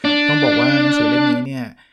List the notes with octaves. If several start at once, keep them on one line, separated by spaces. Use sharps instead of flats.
D4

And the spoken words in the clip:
ต้องบอกว่าหนังสือเล่มนี้เนี่ย